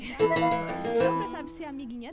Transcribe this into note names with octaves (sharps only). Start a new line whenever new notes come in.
E3 A4
E5
E3
F5
E3
F2
A#3
A#4
E3 C5